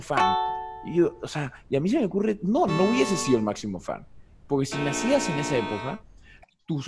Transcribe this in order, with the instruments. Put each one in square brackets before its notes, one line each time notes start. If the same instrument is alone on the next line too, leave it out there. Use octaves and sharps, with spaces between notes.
[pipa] F#4 A4
[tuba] B2 [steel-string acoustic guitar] G3 [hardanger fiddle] A4 [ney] C#6
[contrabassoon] A#1 [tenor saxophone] A3 [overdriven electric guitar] D#4